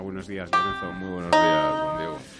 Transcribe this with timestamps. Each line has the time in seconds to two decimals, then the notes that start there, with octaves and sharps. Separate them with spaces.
0.53 G4
1.33 D#4